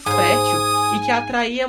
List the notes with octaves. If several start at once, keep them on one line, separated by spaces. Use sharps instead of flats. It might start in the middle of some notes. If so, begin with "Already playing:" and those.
G#2 C5 G#5 D#6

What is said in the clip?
fértil e que atraía